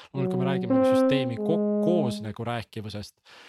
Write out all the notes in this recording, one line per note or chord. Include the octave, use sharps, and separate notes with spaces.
F#3
C4
G#3